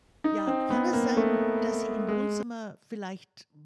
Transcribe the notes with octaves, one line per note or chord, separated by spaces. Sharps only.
D#4
C4
B3
A#3
A3
G#3